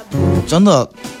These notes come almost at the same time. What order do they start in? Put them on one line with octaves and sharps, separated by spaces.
C#3 F#2 F3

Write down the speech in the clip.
真的